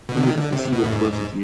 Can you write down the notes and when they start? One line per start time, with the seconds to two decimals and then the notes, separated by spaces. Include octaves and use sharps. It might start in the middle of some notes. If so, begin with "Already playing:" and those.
0.09 B2
0.17 D3
0.23 D#3
0.38 D3
0.52 C3
0.73 B2
0.84 A2
0.93 G#2
1.12 G#2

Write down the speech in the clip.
muy reflexivo, puedo sentir